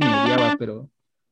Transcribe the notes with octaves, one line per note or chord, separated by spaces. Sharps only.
D4
C#4
D4
D4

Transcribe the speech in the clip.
me odiaba, pero